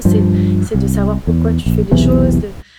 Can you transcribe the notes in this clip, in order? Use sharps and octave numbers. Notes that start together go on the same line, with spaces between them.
G2 F3
C2
E2
A#1
B1 E2 C3 E3